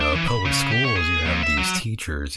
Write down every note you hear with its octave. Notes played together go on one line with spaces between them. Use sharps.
D4
E3
B5
C#3
G4
C#5
G#4
F2
E5
F#3